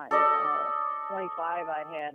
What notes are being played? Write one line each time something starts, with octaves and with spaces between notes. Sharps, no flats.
A4 D5 D#5